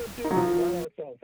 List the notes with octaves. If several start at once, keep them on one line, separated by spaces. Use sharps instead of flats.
D#4
F#3
F3